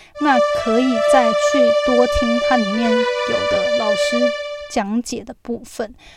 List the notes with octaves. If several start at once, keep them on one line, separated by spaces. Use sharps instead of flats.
D5
E5
D5
D5
B4
D5
D5
D5